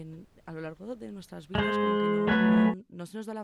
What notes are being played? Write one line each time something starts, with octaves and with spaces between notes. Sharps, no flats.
G#3 C5
F#3 A3 B4 G#5 F#6